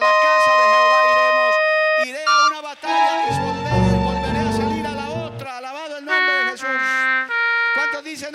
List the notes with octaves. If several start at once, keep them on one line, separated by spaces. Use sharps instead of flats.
D#5 C6
D6 F6
E4 G#5 A#5
F#1 C#3 A#4 A5
C#2 A#2 F#3
G1 A3
A#2
F#4
C4
A#4